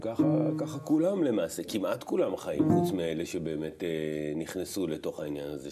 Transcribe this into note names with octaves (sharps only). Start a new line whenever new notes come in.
D#3
D#3
F3